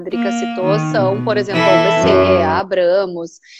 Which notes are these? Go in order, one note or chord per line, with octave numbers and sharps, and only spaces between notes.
A#3
D#3
B2
E3 E4 A4
F#2